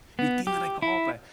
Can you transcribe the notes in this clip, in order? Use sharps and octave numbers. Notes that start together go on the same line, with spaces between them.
B3
G4
E4